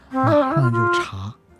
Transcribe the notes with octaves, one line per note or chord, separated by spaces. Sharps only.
C4
E4
D4
C4
E4
F4
F4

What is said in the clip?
马上就查